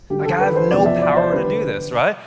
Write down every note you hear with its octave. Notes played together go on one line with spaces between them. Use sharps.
D2 D3 G3 G4
A4
B4
C5
E2 C3 F3 B3 D5
E5
D5
C5
D3 G3 B4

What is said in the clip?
Like, I have no power to do this, right?